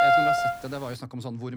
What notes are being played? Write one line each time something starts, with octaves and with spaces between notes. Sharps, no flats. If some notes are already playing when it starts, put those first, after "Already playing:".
Already playing: F5